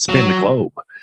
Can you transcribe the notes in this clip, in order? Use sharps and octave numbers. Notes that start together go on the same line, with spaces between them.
F#3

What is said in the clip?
span the globe.